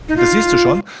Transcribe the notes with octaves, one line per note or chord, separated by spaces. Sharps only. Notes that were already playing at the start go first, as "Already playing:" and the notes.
D#4
F4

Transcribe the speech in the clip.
Und da siehst du schon,